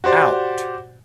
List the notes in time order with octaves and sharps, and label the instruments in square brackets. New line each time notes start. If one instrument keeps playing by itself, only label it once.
[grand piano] F#4 G4 C5 D5